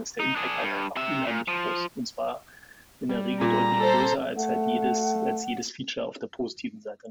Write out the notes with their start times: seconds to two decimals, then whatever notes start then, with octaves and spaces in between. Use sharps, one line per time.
0.20 D#4
0.36 D4 G#4
0.62 G2
0.96 C3 E5
1.27 A#2
1.48 F3
3.09 G3
3.41 A#2 A#5
3.79 A4 C5
4.37 A3 F#5